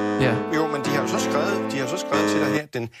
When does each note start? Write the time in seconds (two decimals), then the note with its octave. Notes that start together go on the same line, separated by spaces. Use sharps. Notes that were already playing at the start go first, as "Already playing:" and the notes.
Already playing: G#2 B3
0.20 A3
0.53 A3
0.85 A2 F#3
1.17 C4
1.49 A3
1.81 D4
2.14 G#2 A3